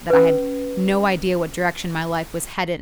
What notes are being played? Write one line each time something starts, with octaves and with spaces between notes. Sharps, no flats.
C#4 B4